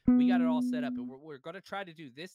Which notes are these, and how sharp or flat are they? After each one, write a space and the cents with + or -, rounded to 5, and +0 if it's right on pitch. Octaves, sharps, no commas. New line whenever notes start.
B3 +10